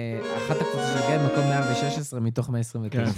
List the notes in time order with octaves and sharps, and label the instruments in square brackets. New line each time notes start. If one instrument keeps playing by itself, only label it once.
[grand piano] G#3
[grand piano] A#3 [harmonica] C#5
[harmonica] C5
[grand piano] G#3 [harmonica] A#4
[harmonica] C#5
[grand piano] A#3 [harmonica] F#5
[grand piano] C4
[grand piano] C#4 [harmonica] A#4 C#5 F5
[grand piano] F4
[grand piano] D#4 [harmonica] C#5
[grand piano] C#4 [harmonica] F5
[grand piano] C4
[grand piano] A#3 [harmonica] F5
[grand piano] C4